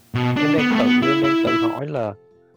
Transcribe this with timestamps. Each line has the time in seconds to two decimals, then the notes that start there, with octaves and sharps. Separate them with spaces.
0.15 B2
0.37 D4
0.58 B3
0.70 A3
0.80 B3
1.02 E4
1.24 E4
1.47 E4